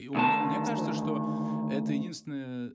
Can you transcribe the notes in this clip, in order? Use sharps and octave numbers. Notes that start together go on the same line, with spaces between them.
D2 D#3 A5